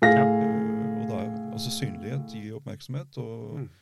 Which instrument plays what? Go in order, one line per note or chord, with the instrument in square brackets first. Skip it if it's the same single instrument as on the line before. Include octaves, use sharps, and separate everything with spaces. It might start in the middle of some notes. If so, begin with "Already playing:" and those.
[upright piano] A2 G#4 F5 A#6